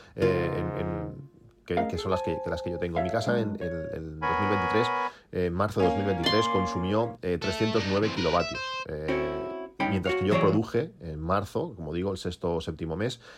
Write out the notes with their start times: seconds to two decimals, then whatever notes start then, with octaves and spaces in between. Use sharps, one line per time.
0.22 G#2 C#3 F4
1.77 A3 C#4 G#4 A#4 D#5 F5
1.95 G#4 A4
2.11 C5 G#5 A5
2.96 G4 A4 B4 C#5 E5 F5
3.27 F#3 G#3 D4
3.61 C#5
4.22 B3 A#4 C#5 G#5 B5
5.80 A#3 C#4
6.23 D5 C6
7.42 A4 E5
7.75 D4 D#4
8.02 E3 C4
8.17 A#4 B4
8.40 E5
8.55 C5
9.08 C4 C#4 E4 F#4
9.80 G2 C#4 D#4 G5 B5
10.05 F#4 C#5 F5
10.31 E3 F#3 G#4 A#4 C#5 D5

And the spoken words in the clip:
eh, en que, son las que, las que yo tengo. Mi casa en, el 2023, en marzo de 2023, consumió 309 kilovatios mientras que yo produje en marzo, como digo, el sexto o séptimo mes,